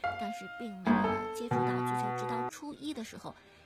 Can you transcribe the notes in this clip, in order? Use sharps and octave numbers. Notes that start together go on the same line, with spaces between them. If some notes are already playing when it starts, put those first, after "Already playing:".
F5
G1
A4
B2